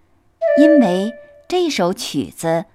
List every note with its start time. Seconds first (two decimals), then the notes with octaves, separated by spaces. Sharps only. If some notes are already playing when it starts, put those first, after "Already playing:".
0.41 E5
0.48 D5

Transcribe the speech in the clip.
因为这首曲子。